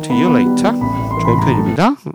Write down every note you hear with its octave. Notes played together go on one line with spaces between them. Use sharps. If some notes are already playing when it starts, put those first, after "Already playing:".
Already playing: D#3
B3 B5
B3
G3
G3
A1 B5
A1
C6
E3
B5
A2 A#5
A3 A5